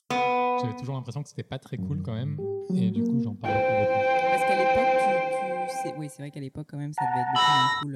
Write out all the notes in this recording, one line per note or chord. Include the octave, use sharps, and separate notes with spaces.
B3
F#2
G#2
G4
F#3
A#3
C5 G5
F#5 A5 A#5
B5 E6 A#6